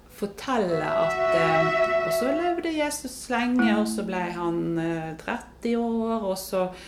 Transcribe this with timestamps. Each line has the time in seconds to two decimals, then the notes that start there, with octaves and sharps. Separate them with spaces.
0.71 F#4 E5
3.59 A3 E4 F#5